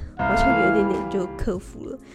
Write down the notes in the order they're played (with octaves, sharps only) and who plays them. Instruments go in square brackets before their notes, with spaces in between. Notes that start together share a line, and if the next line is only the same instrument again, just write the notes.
[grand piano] C2 [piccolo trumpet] F5
[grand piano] A3
E3
E3
G3